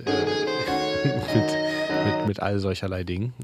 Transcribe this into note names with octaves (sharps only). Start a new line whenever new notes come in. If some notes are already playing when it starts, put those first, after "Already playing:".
D#3 A3 C#4 F#4 G#4
G#4
C5
D#3 A3 C#4 F#4 C#5
F#2 D#3 F#3 D#5
F#2 D#3 F#3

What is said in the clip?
äh, mit, mit, mit all solcherlei Dingen.